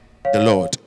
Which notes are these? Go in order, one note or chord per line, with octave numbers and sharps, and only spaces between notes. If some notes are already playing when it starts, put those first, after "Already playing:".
C#5 F5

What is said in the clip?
the Lord.